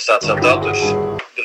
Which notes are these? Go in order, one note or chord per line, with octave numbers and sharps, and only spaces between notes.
G1 G2 D#3 G3
G4
E4 F#4
F#4 G#4
G1 G2 D#3 G3 F#4 G#4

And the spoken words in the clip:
staat zegt dat. Dus er